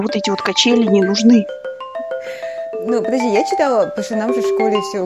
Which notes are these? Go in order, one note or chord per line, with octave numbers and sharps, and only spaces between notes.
D5
A5
D6
A5
A4
E5
G6
D5
D5
C5
C5
C6
E5
C5
C5
E5
E5
A4
A4
E5
A5
G5
G5
E6
D5
C5
E5
G4
G4
G5
C6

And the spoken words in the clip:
вот эти вот качели не нужны. Ну, подожди, я читала, потому что нам же в школе все